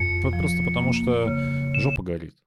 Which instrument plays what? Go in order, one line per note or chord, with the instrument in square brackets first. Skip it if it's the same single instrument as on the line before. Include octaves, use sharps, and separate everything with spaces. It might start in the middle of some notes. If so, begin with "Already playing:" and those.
Already playing: [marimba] F2 [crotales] C#7
[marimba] F3
A#3
C#3
[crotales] E7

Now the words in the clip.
типа, про- просто потому что жопа горит.